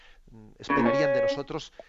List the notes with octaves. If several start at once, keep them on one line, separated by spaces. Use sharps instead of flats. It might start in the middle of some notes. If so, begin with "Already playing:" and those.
C#3
A#2
C#4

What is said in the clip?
esperarían de nosotros